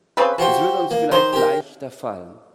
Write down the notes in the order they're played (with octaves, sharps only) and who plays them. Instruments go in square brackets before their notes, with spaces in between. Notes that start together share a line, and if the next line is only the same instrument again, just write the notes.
[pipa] C#3 C4 B4
[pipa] F3 [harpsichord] F#4 G4 C5
[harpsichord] A#3
[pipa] D#3 C5 [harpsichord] A#5 C6
[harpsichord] G4 A#4